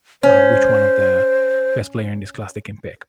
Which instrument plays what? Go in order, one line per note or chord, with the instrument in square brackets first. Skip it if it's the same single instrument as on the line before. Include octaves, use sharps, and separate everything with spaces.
[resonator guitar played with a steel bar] C#4 [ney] C5